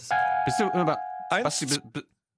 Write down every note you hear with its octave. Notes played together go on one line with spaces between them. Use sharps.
F5 F#5 G#5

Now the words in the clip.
ist. Bist du, aber, Basti, bi- bi-